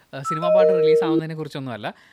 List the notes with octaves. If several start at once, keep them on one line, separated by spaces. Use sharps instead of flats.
E6
D#5
A#4
E4